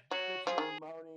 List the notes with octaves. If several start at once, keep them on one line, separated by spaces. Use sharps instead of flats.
F#3 F#4
F3 G#4
D#3